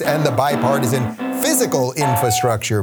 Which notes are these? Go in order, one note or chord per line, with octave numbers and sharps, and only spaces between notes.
E2 G2 C#3 B3 C#4 D#4
G3 A#3 B3 D#4 E4
D3 A3 B3
C2 B3 C4
C#2 C#4 F5 A5 A#5
F#5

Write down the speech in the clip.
and the bipartisan physical infrastructure